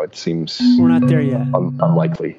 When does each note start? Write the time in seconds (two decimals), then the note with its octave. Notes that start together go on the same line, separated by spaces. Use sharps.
0.60 B3
0.79 A2
1.02 C#3
1.80 E3